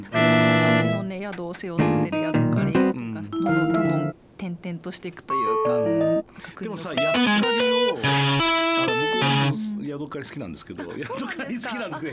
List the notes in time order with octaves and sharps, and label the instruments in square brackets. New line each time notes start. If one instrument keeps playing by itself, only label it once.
[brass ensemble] A#2 E3 [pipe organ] D4 [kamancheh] E5
[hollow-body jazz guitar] D#3 A3 A#3 D4 F4 G#4
D#4
B1 A#2 D#3
C#2 G3
G3 B3 C4 F#4 C5
[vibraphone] E4
[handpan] D#3 F5
F3 E5
D3
[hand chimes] C#6
A4
D5
E4
D#5
[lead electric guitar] E5
B3
G#3
A#4
B4
C#3
E4
A4
C#3